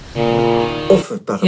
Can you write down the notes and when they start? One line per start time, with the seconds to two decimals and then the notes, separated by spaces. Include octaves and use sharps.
0.16 A#2 C#3
0.39 C#3
0.50 E3
0.61 D#3